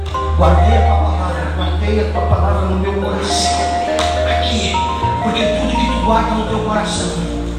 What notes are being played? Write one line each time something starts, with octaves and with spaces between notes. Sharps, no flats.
C5 C6
F4 G5
F5
C5 G5
F5
G5
D#4
C5
D#4
C5
F4 F5
C5
F4
C5
D#4 F5
F5
G4 C5 F5
F5
D#4 D#5
F5
G4 C5 D#5
F5
F4
A#4 A#5
C6
F4 A#5
F5
A#4
D#5
D#4
A#5
C5 C6
A#5
D#4
C5
F4